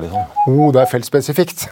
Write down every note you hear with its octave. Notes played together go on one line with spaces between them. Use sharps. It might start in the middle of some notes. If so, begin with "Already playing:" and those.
F#5
G#5
F#5
F#5